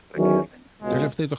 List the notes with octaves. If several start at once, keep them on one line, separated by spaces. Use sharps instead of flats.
E2 D#3 F#3 C#4
C#2 B2 G#3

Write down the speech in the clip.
prekyslenia. Takže v tejto